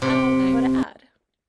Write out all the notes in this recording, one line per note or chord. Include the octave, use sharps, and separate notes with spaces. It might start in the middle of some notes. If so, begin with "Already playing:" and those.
C3